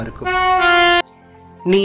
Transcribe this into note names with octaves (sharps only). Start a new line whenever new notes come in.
F#4
F4